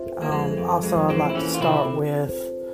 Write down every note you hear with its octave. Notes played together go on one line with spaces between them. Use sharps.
A#3
F2 G#3
F2
F2 G#3
E3 G#3 C4
E4
E3 A#3 C#4
F4
C3 C4 E4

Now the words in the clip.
um, also, I'd like to start with